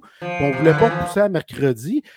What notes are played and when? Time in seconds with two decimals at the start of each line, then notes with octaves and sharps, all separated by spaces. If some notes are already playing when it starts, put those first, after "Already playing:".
0.22 F3
0.53 C3
0.65 D3
0.78 E3
0.91 F3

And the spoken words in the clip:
Puis on ne voulait pas pousser à mercredi.